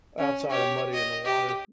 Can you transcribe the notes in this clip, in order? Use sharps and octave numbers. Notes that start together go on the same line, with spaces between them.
C#4
G4 C#5
D#5
G4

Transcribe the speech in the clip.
outside of muddying the water.